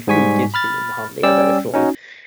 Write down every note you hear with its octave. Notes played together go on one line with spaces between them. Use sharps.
G#2 G3 G#5 C#6 B6
B5 F6 A6
G3 C#4 D5 G5 E6
C#4 D#4 F#4